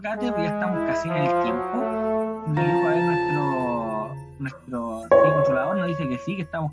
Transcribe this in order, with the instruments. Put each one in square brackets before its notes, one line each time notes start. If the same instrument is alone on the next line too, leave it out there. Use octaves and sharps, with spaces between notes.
[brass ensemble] G#3
E4
F3
F#3
A3
[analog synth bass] C#3 [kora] F3 [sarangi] A5 [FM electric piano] A#5
[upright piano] C#5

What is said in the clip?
Kate, porque ya estamos casi en el tiempo. Si me equivoco, a ver, nuestro, nuestro sí, controlador nos dice que sí, que estamos